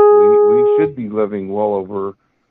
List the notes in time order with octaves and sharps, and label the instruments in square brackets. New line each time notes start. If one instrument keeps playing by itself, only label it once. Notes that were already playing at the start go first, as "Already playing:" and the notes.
Already playing: [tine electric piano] G#4